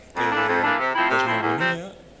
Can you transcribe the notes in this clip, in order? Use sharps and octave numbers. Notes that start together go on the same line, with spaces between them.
F2
E3 A#3 D4
F2
E3 A#3 D4
C3
F3 A3 C4 E4
C3
F3 A3 C4 E4
E2
C3 G3 C4